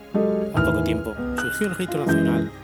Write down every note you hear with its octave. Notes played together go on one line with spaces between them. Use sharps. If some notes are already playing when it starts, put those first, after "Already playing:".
F#3 G#3 G4 A4 D#5
E2 A2 D#3 F6
B3
F#6
F4
F#2 E3 G#3 G6